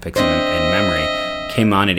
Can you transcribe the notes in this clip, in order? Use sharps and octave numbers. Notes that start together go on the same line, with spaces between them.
C4 D4 C5 D#5 E5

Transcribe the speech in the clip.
picks in, in memory. Came on at